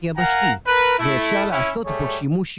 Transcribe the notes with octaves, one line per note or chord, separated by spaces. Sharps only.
A#4 F5 F#5 G#5 A#5
A#4 B4
A3 E4
C#4 E4
G3 A3 G#4 C#5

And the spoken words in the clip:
יבשתי, ואפשר לעשות בו שימוש